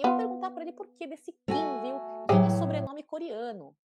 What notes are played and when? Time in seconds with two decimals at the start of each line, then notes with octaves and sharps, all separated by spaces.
0.04 B3 F4
1.48 A3 F#4 G#5
2.29 A2 E3 F#3 G4 G#4